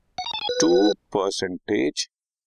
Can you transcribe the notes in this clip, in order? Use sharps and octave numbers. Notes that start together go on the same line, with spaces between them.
F#5
A#5
A5
G#5
B4